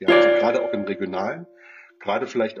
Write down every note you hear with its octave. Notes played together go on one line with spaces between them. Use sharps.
F4 C#5 D5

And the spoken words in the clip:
Ja, also gerade auch im Regionalen, gerade vielleicht